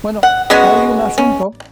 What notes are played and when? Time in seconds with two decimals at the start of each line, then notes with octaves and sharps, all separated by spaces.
0.23 F#5
0.50 G#3 B3 C#4 F#4
1.18 C#4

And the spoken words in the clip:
Bueno, hay un asunto